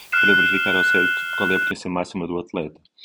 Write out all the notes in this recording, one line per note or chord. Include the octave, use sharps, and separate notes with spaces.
F6 F#6 C7 E7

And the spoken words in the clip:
para verificar ao certo qual é a potência máxima do atleta.